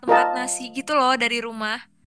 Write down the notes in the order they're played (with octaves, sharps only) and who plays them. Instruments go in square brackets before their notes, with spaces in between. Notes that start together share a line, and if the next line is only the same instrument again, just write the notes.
[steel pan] F4 A#4 D#5 A5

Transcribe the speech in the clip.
tempat nasi gitu loh dari rumah.